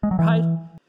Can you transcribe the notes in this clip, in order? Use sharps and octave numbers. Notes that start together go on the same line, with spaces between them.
G#3
F#3
E3